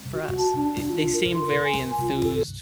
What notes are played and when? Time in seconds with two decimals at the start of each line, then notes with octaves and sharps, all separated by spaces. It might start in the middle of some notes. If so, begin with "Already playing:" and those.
0.14 F#4
0.38 A5
0.56 D4
0.88 F4
1.13 A#4
1.34 C6
1.63 G#5
2.00 F4
2.23 A4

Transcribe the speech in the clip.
for us. it- they seemed very enthused